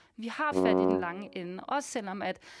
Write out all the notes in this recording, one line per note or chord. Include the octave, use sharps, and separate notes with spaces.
F#2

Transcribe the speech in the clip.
vi har fat i den lange ende. Også selvom at